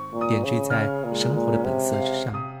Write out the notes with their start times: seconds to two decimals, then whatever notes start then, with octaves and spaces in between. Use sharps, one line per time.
0.13 A#2
0.44 C#3
1.04 A#2
1.34 A#2
1.65 C3